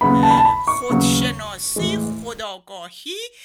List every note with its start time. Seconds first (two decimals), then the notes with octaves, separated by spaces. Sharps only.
0.01 D#2 C#3 F#3 B3 B5
0.23 A5
0.30 B5
0.37 A5
0.45 B5
0.67 C#6
0.89 D#2 C#3 F#3 B3
1.76 A2 E3 G#3